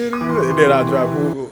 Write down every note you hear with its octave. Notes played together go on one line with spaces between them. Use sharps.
D#6
E3 D6
C6
E3 C#6
C3 C6
C3
E3
E3
E3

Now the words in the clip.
in the USA. And then I drop who